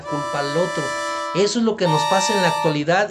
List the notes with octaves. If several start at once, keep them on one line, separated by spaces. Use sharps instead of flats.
E4 D5
D5 A5 A#5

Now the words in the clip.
culpa al otro. Eso es lo que nos pasa en la actualidad